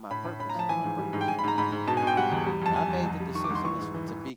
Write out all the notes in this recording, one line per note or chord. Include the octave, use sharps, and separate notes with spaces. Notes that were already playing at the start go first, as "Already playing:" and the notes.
A2 B5
A2
A2 B5
A#5
F3 A5
E3 G#5
G#2
G3
G#2
G5
G#2 G#5
B5
G#2 A#5
G#2 B5
G#2
B2 A5
G#5
B2 G5
G3 F#5
E2
G3
F2 A5
F2 G#5
F2
C2
G3
D#3 C#6
D6
C2
C6
E3 C#6
G#2
E3
E3